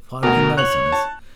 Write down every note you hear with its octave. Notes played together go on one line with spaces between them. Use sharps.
D2 B2 A#4
C#5 F#6 F7 F#7
A5